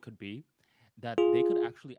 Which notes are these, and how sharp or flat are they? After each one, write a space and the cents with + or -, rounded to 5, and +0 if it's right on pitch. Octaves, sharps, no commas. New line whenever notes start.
F4 +0 G#4 +0